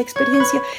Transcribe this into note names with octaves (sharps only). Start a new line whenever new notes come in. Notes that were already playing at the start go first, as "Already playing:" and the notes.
Already playing: B4
C#5
C#5
B4